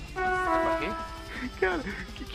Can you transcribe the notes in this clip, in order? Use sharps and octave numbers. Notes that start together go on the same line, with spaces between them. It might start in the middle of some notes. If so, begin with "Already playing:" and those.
F#4
E4